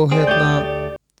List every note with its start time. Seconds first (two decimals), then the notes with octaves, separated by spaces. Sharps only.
0.11 C4 G#4 D5 D7
0.27 D2 A3 G4 C#5 D#6 G6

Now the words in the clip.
hérna